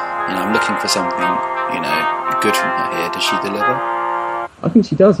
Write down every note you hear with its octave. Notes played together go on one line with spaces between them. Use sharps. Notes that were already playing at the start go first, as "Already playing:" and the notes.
Already playing: A#2 F3 G#3 C4
G#4
A#4
C3 F3 A#3 F4
D#4
C4
D#4
C3 F3 C4
F4
C4
D#4
A#2 F3 A#3 G#4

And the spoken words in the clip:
you know, I'm looking for something you know good from her here. Does she deliver? I think she does.